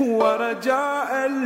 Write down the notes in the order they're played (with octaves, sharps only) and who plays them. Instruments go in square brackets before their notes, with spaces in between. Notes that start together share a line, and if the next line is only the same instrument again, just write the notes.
[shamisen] D5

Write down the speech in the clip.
ورجاء